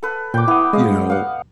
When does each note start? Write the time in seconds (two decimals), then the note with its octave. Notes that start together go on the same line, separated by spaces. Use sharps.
0.03 A4 B4
0.34 A#2 G5 D6 G6
0.48 B3 E4 D#6
0.73 G#3 D#5 F5
1.10 F5 F#5